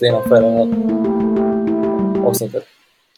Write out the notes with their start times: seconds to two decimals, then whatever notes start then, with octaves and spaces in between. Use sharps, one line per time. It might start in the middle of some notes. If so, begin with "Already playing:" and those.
0.10 C5
0.26 A#3
0.41 A#3
0.57 A#3
0.72 A3
0.89 E4
1.04 G4
1.20 A3
1.36 G4
1.53 A3
1.67 E4
1.83 G4
1.99 G3
2.15 G4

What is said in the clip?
det innan fredag här avsnittet?